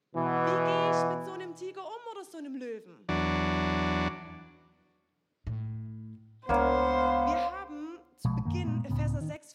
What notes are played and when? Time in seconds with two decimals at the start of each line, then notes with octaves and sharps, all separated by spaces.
0.15 B2 E3
3.09 E2 F#3 D4
5.47 A2
6.49 C#2 A#3 B3 D4 C5 C#5 F5
8.25 A#1 B2 F3 G#3
8.45 F#2 D#3 A#3
8.64 A#2 G#3 A3 B3
8.89 C#2 A2 C#3 B3
9.21 D#3